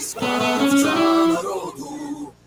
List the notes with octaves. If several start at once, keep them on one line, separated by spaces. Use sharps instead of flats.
B3
B3
C#4
C#4
D#4
E4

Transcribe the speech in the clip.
sprawca narodu,